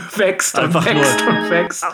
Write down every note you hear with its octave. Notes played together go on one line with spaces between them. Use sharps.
A3 D#4 G#4 G#6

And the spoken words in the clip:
wächst einfach und wächst nur, und wächst.